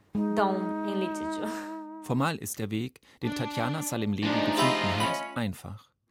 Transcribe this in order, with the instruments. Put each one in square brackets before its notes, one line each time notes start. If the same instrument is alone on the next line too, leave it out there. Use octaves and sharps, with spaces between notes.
[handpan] G#3 [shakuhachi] D#4
[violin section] D4
[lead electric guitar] F3 G#3 [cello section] A3 D#4 [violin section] D4
[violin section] F4 D#5 [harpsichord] G4 E5 B5
[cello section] C#4 [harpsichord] B5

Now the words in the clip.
done in literature. Formal ist der Weg, den Tatjana Salem-Levi gefunden hat, einfach.